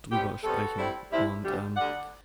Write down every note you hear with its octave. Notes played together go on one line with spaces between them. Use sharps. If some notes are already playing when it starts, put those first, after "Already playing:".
C3 G3 B3 G4
C3 G3 B3 F#4 A4
A2 G3 C4 E4
A2 G3 C4 E4
D2 D3 G3
D2 D3 G3 D5 F#5